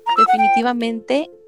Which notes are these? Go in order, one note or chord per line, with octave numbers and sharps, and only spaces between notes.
A#5
E6
F#5
G5